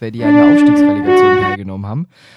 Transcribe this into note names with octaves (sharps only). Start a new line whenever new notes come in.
D4
F#4